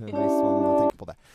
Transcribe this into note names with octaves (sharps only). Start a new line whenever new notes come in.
C#4 D4 E4 G4 C#5 E5
D4